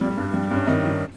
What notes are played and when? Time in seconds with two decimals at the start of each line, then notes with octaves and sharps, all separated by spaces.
0.01 G3
0.18 G2
0.34 G3
0.51 G2 C#4
0.67 G2 D#3 D#4